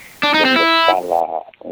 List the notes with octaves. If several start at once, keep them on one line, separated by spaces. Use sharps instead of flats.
D4
D#4
C4
E4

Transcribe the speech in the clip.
donde está la,